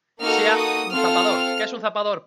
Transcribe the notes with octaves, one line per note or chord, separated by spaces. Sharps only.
A#3 D#4 F#4 A4 F6
D#6
C4 F4 A4 F6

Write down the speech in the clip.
sea un zapador. ¿Qué es un zapador?